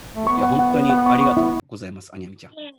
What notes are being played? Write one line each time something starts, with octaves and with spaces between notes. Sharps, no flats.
A3
B3 C#6
F#5
F#5
B4
F#5
C#6
C#6
E4